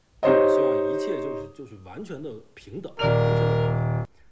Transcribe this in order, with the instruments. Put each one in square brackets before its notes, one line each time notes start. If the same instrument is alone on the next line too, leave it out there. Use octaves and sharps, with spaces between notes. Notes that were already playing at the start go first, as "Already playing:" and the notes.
[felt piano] D#4 G4 C5 C#5 D#5
[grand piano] D#1 D5 F7 [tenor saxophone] A#4